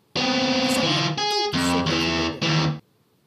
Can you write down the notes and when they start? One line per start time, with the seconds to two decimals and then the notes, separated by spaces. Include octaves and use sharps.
0.17 B3 C4
0.83 E3 F4
1.18 G#4
1.53 F2
1.86 E2 E3
2.43 D#2 E3